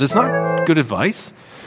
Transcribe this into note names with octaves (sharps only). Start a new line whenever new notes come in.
A2 E3 E5
D5
C#5
C5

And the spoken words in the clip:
It's not good advice.